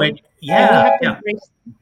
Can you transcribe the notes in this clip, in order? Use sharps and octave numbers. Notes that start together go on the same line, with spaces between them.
C#5 E5 G5 G#5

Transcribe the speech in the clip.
so yeah, yeah.